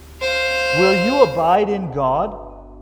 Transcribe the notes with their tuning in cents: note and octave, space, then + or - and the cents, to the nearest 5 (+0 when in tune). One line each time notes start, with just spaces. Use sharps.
C5 +0 F5 +0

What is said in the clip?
Will you abide in God